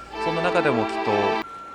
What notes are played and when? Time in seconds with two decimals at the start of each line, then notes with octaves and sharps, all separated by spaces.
0.14 A3 E4 G4 A4
1.07 A4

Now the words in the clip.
そんな中でもきっと